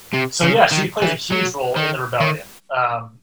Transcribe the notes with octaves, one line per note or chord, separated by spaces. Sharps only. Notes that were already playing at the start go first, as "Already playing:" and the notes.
C3
C#3
D#3
E3
F#3
D#3
D#3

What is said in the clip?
so yeah she plays a huge role in the rebellion um,